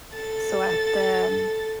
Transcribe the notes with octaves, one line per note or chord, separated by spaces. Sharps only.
A4 A6